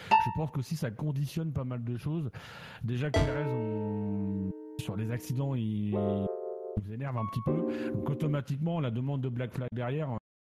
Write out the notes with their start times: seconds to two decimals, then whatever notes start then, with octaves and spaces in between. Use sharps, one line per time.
0.11 A5 A#5
3.14 G1 F#2 D#4 A4 E5
5.92 F#4 G4 A4 C5 D#5 F5
7.18 C#6
7.47 A#3 D4 D#4 F#4 G4 C5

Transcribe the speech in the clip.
Je pense qu'aussi ça conditionne pas mal de choses. Déjà que Perez, on... sur les accidents, il nous énerve un petit peu. Donc automatiquement, la demande de black flag derrière, on